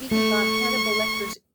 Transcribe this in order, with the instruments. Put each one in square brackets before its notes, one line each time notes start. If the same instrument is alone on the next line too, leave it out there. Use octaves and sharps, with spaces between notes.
[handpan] A3 [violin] C#6